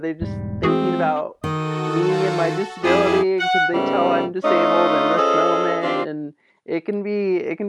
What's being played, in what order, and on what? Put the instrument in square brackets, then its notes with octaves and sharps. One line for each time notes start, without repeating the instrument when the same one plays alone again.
[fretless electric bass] E1 G#2 G3
[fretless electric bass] E3 G#3 A3 [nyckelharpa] C4 [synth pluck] F#4 G#4
[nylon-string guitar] D#3 [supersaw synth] F#4 A4 [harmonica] D#5
[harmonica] F3 F4
[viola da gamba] F2 E4 G#4 [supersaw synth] F3 C4 [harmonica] G4 D#5
[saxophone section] F#5
G#2 C#3 G3 A3 B3 C#4
A3 C#4 D#4 F4 D#5
C#4 F4 G#4 A4 C5 D#5
D#3 C4 D4 F4 G4